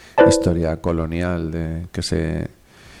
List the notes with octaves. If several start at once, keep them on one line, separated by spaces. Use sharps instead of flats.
E4 B4 C5 D5 A5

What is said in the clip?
historia colonial de que se